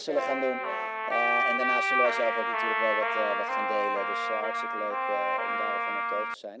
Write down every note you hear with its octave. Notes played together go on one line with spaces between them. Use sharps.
C4
A3
G4
G4
A#3
A3
A#3
C4
A#3
A#3
C4
A#3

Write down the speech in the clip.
zullen gaan doen. Ja. Eh, en daarnaast zullen wij zelf ook natuurlijk wel wat, eh, wat gaan delen. Dus hartstikke leuk eh, om daarvan op de hoogte te zijn.